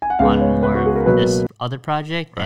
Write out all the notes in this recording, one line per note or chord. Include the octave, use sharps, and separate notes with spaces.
G#5
F#5
C#2 C#3 G#3 B3 F5
C#5
B4
F#4
G#4
A#4
B2 F#3 A#3 B4